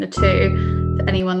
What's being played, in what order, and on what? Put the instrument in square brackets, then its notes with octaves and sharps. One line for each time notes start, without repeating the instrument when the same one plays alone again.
[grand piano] E1 E6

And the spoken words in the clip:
the two for anyone